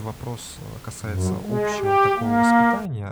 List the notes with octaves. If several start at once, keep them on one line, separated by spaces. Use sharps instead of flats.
F#2
G#3
G4
A#3